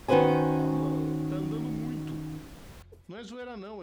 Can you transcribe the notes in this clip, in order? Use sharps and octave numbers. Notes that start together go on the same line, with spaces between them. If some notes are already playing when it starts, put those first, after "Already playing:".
D#3 C#4 F#4 B4 C5 G#5